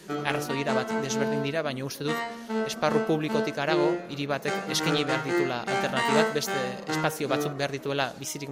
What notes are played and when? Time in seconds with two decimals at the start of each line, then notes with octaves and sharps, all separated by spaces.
0.09 D3
0.29 D3
0.48 A#3
0.68 A3
0.89 A3
1.09 A3
2.08 A#3
2.49 A3
2.88 A3
3.29 A3
3.68 F3
4.47 G3
4.68 D#3
4.79 D#3
4.87 D3
5.08 D#3
5.28 F3
5.67 G3
5.96 A#3
6.08 A3
6.47 G3
6.88 D#3
7.28 D3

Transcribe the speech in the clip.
arrazoira bat desberdin dira, baina uste dut esparru publikotik arago hiri batek eskaini behar ditula alternatibat, beste espazio batzuk behar dituela bizirik